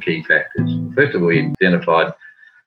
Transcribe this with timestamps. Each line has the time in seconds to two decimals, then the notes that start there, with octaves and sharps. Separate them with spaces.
0.58 A2 E3 B3
1.34 D3 B3 D4